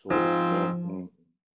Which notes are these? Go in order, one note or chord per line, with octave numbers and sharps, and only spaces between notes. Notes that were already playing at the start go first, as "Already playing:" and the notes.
G#2 F3 C4 F4